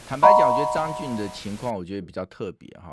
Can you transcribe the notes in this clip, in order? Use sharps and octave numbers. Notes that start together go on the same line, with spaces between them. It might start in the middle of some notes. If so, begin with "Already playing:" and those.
D#5 F#5 A#5 B5 C#6